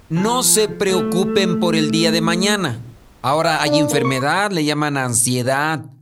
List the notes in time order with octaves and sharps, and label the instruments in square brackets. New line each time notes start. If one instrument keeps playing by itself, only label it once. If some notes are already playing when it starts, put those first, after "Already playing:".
[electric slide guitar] F3
A3
[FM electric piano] F5
D4
A#3
C#6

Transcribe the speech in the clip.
No se preocupen por el día de mañana Ahora hay enfermedad, le llaman ansiedad.